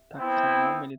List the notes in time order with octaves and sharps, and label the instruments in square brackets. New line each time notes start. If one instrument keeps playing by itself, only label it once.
[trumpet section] B3 C4 E4